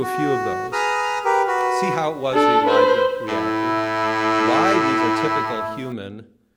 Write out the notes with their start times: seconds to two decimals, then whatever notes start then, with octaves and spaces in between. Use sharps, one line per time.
0.01 F#4
0.72 G#4 B4 A#5 D#6 F6
1.25 G4 A#4 B4
1.47 F#4 B4
2.32 D4 A4
2.68 B4 C5
3.28 A2 E4